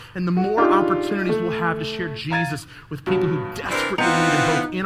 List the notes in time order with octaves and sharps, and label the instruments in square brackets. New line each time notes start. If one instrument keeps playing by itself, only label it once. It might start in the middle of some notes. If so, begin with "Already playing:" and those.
[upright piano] F#4
D4 D#4 F4 G4 G#4
A3
F5 A#5 G#6 A6 D#7
G2 B2 F#3
[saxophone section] E3 C4 D4 [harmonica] A#4
[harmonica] E3 C4 F4 [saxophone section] B3 [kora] D#4 [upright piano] G6 C#7 F7